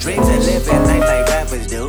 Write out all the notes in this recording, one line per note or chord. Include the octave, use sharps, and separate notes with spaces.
C#2 A3 B3 B4 C5
D2 C4 D4 D#5 C#6
D#5 F6